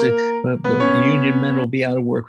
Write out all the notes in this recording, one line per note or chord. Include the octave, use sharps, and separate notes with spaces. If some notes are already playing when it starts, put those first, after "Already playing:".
Already playing: A#3 A#4
B3 B4
C#4 C#5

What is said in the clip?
The union men will be out of work.